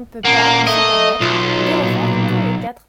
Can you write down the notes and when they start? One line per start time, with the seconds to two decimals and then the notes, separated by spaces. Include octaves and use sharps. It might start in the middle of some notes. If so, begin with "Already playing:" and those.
0.25 A#2 A#3 C#4 F#5
0.67 A4 D#5 E5
1.21 B1 F4
1.83 A#2